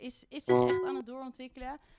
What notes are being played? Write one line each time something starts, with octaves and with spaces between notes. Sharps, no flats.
B2 F#4
F#4